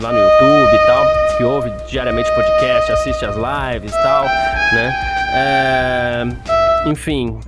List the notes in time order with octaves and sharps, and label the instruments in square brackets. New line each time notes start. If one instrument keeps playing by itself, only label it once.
[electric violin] D#5
D#5
E5
G5
G#5
G5
E5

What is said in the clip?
lá no YouTube e tal, que ouve diariamente podcast, assiste as lives e tal, né? É, enfim,